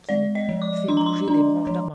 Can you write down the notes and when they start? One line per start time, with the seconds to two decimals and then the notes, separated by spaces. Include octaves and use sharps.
0.09 G#3 D5
0.35 D#5
0.49 F3
0.62 D6
0.88 D4 C6
0.97 A#5
1.06 C6
1.28 D4
1.67 F3